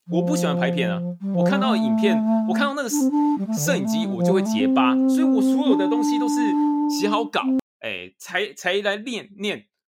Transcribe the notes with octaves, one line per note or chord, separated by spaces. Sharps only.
F3
G3
F3
G3
A3
D4
C4
D4
G3
A3
D3
F3
G3
A3
G3
F3
G3
A3
C4
C4
D4
C4